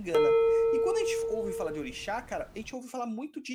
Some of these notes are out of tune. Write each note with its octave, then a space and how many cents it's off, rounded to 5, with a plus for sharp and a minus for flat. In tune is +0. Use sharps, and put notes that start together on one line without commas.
A#4 -35